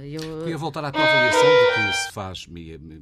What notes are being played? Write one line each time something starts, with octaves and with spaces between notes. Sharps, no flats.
D#4
A#4 B4
G5